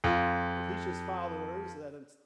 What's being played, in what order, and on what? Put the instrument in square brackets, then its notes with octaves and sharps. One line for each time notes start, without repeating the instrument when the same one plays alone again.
[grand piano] F2 F4